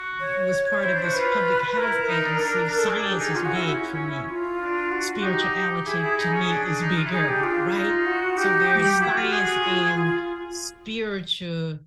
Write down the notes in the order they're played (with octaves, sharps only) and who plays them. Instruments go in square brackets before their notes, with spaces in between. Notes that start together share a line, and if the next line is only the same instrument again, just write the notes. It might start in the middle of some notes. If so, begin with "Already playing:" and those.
Already playing: [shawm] F#4
[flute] C#5
C#5
[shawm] E4 [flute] C5
[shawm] D4
F#4
[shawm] F4 [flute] B4
[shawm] E4 [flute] A#4
[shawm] D#4
D4
[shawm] D4 [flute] A#4
[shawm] D4
[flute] A#4
[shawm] D4
[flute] A4
[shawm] D4 [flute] G#4
[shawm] D4 [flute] G4
[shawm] D#4 [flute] G#4
[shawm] C#4 [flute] F4
[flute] F#4
E4
E4
F4
[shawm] D4
[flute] F#4
[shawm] D#4 [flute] G4
[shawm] E4 [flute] G#4
[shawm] E4
D#4
C#4
D4
D4
D#4
F4
E4
[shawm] D#4 [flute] G#4
[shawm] D4 [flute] G4
[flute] F4
[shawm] D#4
[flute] F#4
[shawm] D#4 [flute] G4
[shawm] E4 [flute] F#4
[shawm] F4
G#4
[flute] F4
F4
F4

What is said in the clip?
was part of this public health agency, science is big for me. Spirituality to me is bigger, right? So there's yeah. science and spiritual